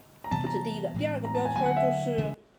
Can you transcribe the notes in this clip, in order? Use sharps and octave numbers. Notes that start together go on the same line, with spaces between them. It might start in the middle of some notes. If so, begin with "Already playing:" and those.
A#5
C3 E3 G3 B3 A5
A#5
A2 E3 G#3 C4
A#5
A5
G#5
D3 F#3 A#3 G#5
F#5
E5
C#3 E3 G#3